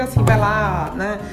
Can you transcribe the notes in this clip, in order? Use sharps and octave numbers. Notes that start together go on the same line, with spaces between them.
A#2 C#4
D2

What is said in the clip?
assim, vai lá, né?